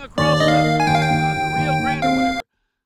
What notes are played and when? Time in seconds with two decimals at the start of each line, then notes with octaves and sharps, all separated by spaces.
0.18 D#2 D5
0.40 D#3 D#5
0.48 F5
0.64 A#3
0.80 G#5
0.87 D#2 G5
0.95 F5
1.02 G5
1.11 D#2
1.34 D#2
1.56 D#2
1.80 D#2
2.02 C4 F5